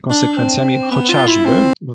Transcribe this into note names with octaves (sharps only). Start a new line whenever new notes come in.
D4
C4
B3
F4
E4
C4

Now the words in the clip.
konsekwencjami chociażby w